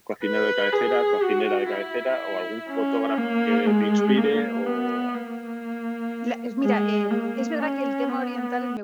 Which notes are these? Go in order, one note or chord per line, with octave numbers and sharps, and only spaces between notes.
B4
G#4
F#4
E4
C#4
A#3
G#3
A#3
B3
A#3
G#3
A#3
C#4
B3